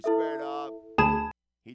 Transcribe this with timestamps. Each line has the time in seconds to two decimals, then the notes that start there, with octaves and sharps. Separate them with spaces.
0.04 E4 A4 E5
0.98 D2 G#4 A5 B5 G#6 E7